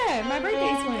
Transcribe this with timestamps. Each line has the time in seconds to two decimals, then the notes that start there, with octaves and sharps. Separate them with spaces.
0.19 C4
0.51 C#4